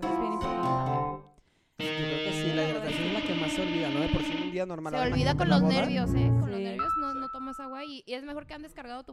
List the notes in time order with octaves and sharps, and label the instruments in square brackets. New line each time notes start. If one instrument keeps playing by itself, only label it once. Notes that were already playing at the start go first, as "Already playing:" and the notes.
[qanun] F3 E4 F#4
F3 C4 D#5 F#5
C3 G3
D3
[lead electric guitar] D#4 A#4
D4 D#4
[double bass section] A#1 G2 D3 C4
D#3 F#3 B3
F1 A#1 F2 A#2 A3 C#4
[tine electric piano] E6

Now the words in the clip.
Eso es bien Sí. importante también. Yo creo que El sí, la hidratación es la que más se olvida, ¿no? De por sí en un día normal. Se ahora olvida con los boda. nervios, ¿eh? Con los nervios no, no tomas agua y, y es mejor que andes cargado tu